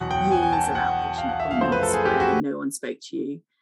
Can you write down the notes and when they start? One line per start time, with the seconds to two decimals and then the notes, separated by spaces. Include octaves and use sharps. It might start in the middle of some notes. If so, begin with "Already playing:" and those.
Already playing: E2 B2 F#3 F#5
0.11 G5
0.32 G#5
0.43 G#5
0.53 A5
0.64 G5
0.75 F#5
1.18 F5
1.29 F#5
1.40 E5
1.51 F5
1.61 F#2 C#3 F3 A3 C5
1.72 B4
1.83 A4
1.94 G#4
2.05 G4
2.20 F#4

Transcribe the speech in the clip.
years of outpatient appointments where no one spoke to you